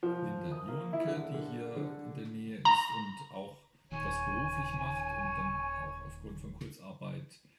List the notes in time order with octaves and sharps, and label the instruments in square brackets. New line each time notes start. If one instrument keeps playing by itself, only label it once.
[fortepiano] F3
D#6
A#3
E4
D3
D3
D3
[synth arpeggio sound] A#5
[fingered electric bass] D#1 D#2 [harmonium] C#5 [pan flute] G#5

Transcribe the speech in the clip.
Linda Jonke, die hier in der Nähe ist und auch das beruflich macht und dann auch aufgrund von Kurzarbeit